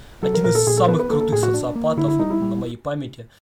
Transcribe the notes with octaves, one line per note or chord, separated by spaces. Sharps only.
F#3 A4
A#4
A#2 A#4
A4
A#2 G#4
A4
B3 B4
B4
A#3 A4
A4
A2 G#4
F#4
D4
A#3
D3 E4
E4
G3 D#4
E4
G3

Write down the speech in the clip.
один из самых крутых социопатов вот на моей памяти.